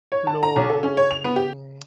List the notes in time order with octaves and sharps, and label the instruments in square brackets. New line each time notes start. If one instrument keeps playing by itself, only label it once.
[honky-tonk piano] C#5
A5
A#5
B1
A4
C#4
C#5
F7
B3
G4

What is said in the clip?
lo, mm,